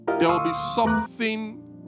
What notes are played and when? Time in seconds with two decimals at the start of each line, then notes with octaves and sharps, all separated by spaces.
0.07 E4 F4 G4 A#4 D#5 F5
0.29 D2 F5 C6 C#6 D#6 E6
0.84 E2 A3 B4 A#5 D6 F#6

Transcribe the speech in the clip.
there will be something